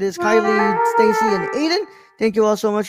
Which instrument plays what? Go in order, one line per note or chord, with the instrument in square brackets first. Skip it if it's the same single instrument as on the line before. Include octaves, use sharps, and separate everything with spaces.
[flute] F4
G4
A4
A#4
A#4
A4
G4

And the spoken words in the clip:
is Kylie, Stacy, and Aiden. Thank you all so much